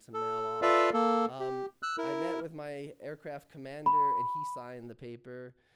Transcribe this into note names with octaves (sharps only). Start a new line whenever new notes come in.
A4
F4 A4 B4 D5 E5 F5
A#3 A4
G4
E6 F#6
E4 A#4
B5